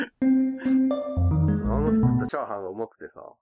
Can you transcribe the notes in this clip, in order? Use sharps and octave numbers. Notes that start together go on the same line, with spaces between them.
C4
C4
D5
F2
D#3
G#3
A#1
A3
B2